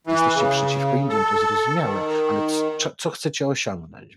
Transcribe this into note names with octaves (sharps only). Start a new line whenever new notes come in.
E3
C#3
A4
D#3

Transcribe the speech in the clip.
Jesteście przeciwko Indiom, to zrozumiałe, ale co, co chcecie osiągnąć?